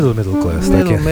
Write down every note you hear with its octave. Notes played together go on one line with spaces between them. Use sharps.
D4
C#4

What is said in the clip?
Middle, middle class, middle, takie.